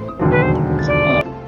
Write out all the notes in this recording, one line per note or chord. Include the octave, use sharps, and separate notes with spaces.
E1 D#2 D3 F#3
B4
C5
D5